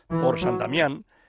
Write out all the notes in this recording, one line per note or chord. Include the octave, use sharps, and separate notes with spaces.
E3
F#3